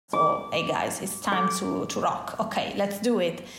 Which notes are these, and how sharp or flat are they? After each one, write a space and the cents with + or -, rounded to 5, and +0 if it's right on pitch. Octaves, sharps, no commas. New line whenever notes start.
D6 -25
D6 -15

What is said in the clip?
So, hey guys, it's time to, to rock. Okay, let's do it.